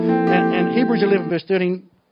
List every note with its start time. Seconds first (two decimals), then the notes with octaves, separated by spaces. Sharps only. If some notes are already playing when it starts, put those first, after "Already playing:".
Already playing: F3 A#3 E4 A4
0.09 C4
0.27 G4